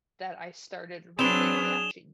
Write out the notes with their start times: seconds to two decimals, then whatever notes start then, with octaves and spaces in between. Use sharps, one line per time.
1.19 F#3 C4 D4 G#4 B4 E7 F7 G7